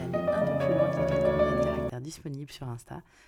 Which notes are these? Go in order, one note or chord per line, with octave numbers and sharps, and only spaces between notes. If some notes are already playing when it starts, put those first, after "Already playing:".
Already playing: F2
F2 D#5
D5
C#3 D5
C#5
E3
D5
D2 C#5
C#5
D2 D5
D5
C3